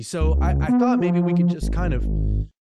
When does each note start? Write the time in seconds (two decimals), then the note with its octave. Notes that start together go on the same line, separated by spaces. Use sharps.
0.21 C#2
0.69 B3
1.01 F3
1.61 G#1